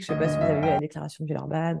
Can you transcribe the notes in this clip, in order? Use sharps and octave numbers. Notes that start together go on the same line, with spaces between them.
D2 D#5
D2 D#5
F#2 E5
G5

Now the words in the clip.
Je ne sais pas si vous avez lu la déclaration de Villeurbanne.